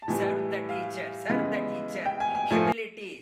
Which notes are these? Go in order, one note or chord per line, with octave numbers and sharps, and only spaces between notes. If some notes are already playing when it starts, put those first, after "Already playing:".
A5
A2 E3 G3 G#5
F5
C#3 E3 G#3 B3
G5
G#5
G#5
A2 F3 A3 G#5